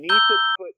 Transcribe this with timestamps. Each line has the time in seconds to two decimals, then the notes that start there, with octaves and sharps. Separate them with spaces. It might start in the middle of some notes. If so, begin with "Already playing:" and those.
0.09 A#5 E6 G6 G7